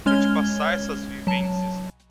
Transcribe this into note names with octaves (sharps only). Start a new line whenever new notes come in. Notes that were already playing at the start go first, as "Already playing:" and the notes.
G#3 C#4 C#5 F6 G#6 G7
F#3 A5